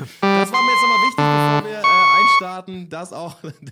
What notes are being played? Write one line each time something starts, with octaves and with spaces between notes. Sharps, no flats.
G3
C6
D3
C#6